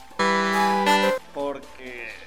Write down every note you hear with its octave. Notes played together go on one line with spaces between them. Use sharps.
E3 G3 B4
G#5
D4 A5
C5